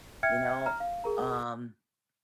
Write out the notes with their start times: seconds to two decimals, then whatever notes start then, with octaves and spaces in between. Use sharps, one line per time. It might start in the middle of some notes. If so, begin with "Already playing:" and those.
0.23 E5 G5 F6 G#6 C#7
0.66 A#5 F6
0.80 F5
1.04 G#4 A#4 A#5